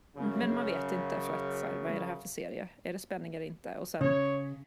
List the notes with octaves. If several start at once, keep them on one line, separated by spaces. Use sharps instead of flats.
F#2 C#3
C#3 C#5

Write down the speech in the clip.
Men man vet inte för att så här, vad är det här för serie? Är det spänning eller inte? Och sen